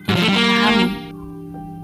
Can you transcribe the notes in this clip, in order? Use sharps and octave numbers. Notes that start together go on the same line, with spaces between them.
G#2
F3
A3
G3
A#3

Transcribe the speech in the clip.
tidak memahami.